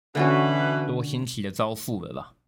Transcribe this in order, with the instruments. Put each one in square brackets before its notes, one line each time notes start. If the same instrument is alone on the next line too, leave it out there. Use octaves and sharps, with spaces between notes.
[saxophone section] B2 E3 B4 [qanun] D3 C#4 F#4